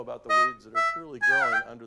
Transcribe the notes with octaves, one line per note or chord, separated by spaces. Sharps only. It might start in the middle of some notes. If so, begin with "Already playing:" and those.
D#5
E5
G#5
G5
E5
G5